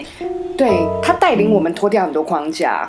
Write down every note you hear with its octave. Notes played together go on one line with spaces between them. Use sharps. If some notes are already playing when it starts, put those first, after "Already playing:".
F4 F#4
F#2 A4 A#4 D#5 E5 B5
F3 G#3 D4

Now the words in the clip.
对他带领我们脱掉很多框架。